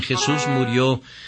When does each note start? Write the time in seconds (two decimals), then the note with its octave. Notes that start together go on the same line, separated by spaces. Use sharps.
0.14 F#3
0.21 G#4
0.28 B3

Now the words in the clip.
Jesús murió,